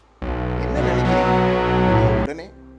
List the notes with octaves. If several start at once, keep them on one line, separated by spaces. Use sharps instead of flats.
B1
B1
B2
F#3
B2
B1
A2